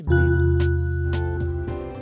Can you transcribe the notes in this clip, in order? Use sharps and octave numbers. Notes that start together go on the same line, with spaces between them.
E2 C3 F4 F#6